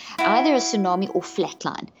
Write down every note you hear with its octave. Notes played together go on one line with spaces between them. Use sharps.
E4 F#4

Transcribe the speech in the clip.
either a tsunami or flatline.